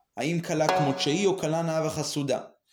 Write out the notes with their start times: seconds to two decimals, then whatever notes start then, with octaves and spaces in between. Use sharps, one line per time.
0.69 F#3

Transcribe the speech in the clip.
האם כלה כמות או כלה נאה וחסודה.